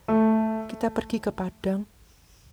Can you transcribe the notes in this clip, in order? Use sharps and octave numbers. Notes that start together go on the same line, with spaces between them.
A3